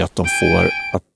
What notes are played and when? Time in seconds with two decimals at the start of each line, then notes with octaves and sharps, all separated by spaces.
0.24 G5 G#5 D7